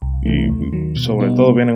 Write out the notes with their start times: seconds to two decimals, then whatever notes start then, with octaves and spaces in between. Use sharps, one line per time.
0.02 C2
0.25 C3 E3 A3
0.49 D#2
0.73 D#3 F#3
0.96 B2
1.20 G3 B3 D#4